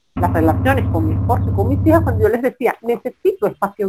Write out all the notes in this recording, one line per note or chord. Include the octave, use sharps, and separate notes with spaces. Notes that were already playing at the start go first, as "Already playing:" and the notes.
F2 G#2 C4